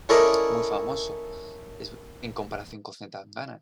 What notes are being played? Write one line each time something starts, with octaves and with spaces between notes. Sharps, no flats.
C#4 E4 A4 A#4 D5 D#5